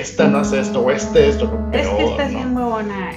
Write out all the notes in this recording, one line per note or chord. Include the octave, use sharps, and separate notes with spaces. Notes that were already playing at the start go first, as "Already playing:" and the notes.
G#3 A3